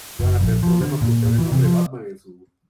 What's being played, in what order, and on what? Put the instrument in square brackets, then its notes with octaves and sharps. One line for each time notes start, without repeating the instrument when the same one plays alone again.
[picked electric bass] F#1
A#1
F3
D3
A#2
A#2
E3
C3
F3